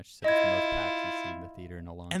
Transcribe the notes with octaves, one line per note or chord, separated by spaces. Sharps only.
E4 F4 D#5 G#6